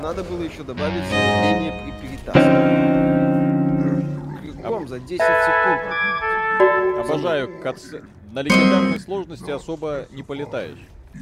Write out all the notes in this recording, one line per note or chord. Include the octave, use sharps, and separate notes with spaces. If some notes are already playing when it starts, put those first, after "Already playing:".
F#2
G#2 D#5
D3 F3 C4 C#4 D#4
A4 B4 E5 G#5
D6 G#6
A4
F#4 D5
F#3 G3 A#3 C4 C5 D#5 E5 C#7